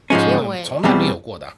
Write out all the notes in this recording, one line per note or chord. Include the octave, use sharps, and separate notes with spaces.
G#2 F3 G#3 C#4
E2 B2 G3 C4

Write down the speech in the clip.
没有哎，从来没有过的。